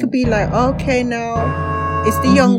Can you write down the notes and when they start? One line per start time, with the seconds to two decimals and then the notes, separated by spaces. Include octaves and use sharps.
0.23 F#1 D#2 B2
1.35 F2 D3 D#3 A3 C#5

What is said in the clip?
could be like, okay, now it's the young Mhm.